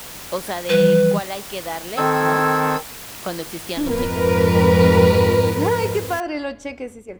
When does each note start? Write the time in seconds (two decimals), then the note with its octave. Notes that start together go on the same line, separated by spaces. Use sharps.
0.69 E3 F3 G3 B4
1.97 D#3 C4 A4 E6 G#6
3.87 F2 G#2 A#4 B4